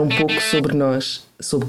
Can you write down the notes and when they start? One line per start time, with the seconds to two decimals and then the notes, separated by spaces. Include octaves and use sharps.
0.11 A3
0.29 A3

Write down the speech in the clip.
um pouco sobre nós, sobre